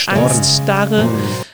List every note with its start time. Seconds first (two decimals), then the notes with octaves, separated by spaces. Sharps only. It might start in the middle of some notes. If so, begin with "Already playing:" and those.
0.15 C#3 G#3
0.97 A#2 F#3 C5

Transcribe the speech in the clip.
Angststarre mhm.